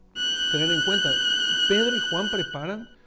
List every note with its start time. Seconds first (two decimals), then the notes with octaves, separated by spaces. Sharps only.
0.18 F#6 G6